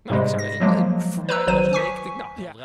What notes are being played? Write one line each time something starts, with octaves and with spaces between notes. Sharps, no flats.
G#2 C3 G3 G#3
A#6
F3 F#3 G#3 A#3
B4 C5 A#5 E6 F#6
G#1 F#3 C5 D#7
G#5 C#6 B6